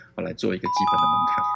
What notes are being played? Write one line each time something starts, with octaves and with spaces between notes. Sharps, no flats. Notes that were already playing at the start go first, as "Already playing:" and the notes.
B5
G#5
D#6
D#6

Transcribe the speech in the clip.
啊来做一个基本的门槛。